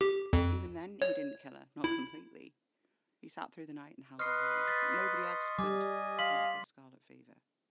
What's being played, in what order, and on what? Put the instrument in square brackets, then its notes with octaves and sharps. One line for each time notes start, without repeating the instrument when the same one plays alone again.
[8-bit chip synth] G4
F2
C#5
E4
[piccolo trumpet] B4 [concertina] D#5 C6 C#6 [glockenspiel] F6 C7
[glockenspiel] A6 B6
[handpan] G3 [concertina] D#5 G#5 [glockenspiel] D6
[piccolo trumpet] F5 [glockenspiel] C6 B6 F#7